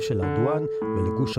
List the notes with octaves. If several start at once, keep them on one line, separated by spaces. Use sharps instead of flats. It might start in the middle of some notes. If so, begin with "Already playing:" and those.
Already playing: A4
D3
A2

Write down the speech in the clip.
של ארדואן ולגוש